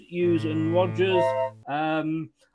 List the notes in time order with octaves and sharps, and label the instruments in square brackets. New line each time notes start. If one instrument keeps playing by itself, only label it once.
[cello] A2
[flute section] C5 E5 A#5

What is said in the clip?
Hughes and Rodgers. Um,